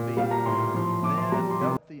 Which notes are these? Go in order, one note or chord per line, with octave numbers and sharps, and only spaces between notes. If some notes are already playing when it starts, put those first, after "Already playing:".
Already playing: A#2
G3 F5
A#5
A2 C6
F3 C6
F3 D6
C6
G3 A#5
C6
C3